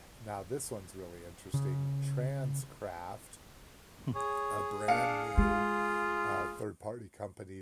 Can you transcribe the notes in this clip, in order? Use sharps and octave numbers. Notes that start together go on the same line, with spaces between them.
C#3
G#4 C#5
D4 F5 C#7
G#3 F4